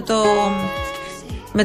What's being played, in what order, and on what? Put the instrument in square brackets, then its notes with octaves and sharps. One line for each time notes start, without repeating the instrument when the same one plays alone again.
[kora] G#4 [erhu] C#5